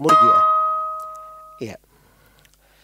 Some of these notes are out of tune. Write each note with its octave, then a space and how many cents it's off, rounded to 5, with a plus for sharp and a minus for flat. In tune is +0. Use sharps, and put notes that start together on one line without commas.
D#5 +20 C6 +0 D#6 +0